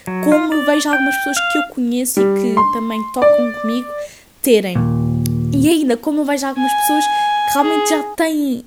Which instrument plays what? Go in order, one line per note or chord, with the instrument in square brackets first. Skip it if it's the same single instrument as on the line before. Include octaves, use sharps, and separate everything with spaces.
[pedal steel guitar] F#3
F4
D5
G5
F5
[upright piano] G3
C6
D5
[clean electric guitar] D#2 A#2
[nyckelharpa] G#5
G#4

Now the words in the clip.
como vejo algumas pessoas que eu conheço e que também tocam comigo terem. E ainda, como eu vejo algumas pessoas que realmente já têm